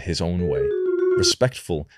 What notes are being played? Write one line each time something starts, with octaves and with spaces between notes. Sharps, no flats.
A4
G#4
F#4
F4
F#4
F4